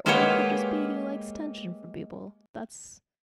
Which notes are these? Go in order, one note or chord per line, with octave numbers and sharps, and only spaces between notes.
G#3 A#3 G4 B4 C#5 F#5